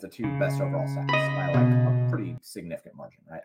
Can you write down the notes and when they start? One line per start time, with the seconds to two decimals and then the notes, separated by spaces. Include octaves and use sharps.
0.24 C#3
1.09 D#5 B5
1.54 B2